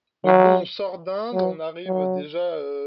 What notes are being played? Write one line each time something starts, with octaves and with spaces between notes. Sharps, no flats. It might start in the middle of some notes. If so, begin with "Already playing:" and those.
F#3
F#3
F#3